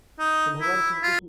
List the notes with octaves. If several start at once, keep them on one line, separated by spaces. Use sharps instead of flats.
D#4
E4
F4